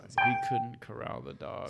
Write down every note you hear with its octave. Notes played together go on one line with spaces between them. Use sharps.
G5